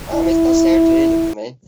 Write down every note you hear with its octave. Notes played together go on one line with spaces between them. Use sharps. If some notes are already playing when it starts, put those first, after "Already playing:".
E4